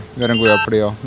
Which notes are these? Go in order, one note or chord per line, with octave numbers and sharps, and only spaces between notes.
G7
F7
A5 E6 G6 E7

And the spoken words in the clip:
gjøre en god jobb for de òg.